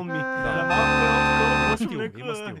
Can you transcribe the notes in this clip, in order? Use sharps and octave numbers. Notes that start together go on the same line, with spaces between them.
C4
D2 A5 D#6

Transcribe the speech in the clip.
on me. Да, Да, да, малко е едно такова, Има почвам стил, леко, има стил.